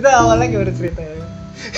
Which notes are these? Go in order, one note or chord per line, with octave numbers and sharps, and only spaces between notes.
B2 E4
B2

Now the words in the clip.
itu awalnya gimana ceritanya?